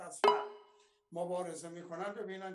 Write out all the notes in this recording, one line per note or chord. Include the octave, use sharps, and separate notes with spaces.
G#4 B5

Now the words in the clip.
از فقر مبارزه می‌کنن ببینن